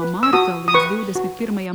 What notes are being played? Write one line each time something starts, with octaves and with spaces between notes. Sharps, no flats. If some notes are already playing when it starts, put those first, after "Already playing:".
Already playing: B4
E6
F#4 D#6
D#6
B4 C#6
F#4